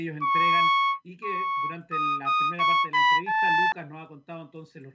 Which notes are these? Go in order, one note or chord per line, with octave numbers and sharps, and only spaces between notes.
C#6
C#6
D#6
D#6
C#6
B5
A5